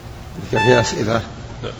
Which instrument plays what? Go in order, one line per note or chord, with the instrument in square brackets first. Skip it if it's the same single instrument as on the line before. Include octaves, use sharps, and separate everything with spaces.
[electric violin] A5